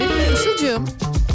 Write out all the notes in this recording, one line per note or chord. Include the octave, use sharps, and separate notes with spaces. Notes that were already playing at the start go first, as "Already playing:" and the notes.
F#4
D#4
D5
A#4
A4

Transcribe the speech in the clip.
Dedim ki Işıl'cığım